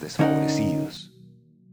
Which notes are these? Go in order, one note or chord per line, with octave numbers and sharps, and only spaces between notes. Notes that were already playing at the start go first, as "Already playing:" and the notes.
D3 C#4 D#4 A#4 F#5